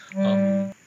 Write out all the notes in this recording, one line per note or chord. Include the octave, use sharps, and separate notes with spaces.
G3